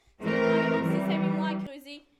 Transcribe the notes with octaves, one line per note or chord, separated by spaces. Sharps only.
E3 A3 C4 A#4
E3 G3